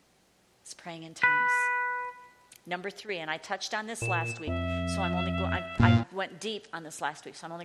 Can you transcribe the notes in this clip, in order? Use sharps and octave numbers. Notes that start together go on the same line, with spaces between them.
B4
A#2 E7
F2 E5
G2 A#2 F5